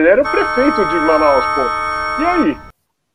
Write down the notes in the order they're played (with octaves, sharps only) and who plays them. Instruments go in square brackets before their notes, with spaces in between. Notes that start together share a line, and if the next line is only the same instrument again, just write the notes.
[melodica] D#4 A4 C#6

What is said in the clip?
Ele era o prefeito de Manaus, pô. E aí?